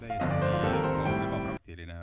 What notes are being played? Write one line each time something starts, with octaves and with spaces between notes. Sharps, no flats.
F5
G1 F2 D3 D#5
D5
C5
F4
D#2 D#3 G3 C4 A4
A#4
C5
A#5
A2 G3 C4 G5